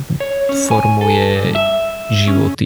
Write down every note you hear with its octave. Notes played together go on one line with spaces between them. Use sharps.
C#5
C#4
G#5
A4
G2
E5
C#4